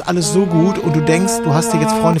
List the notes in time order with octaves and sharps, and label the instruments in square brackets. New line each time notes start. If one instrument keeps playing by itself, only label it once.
[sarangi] G#3
A3
A#3
A3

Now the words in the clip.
alles so gut und du denkst, du hast dir jetzt Freunde